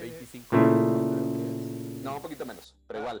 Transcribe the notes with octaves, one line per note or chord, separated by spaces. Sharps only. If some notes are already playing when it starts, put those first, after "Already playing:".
A#2 C#3 A3 E4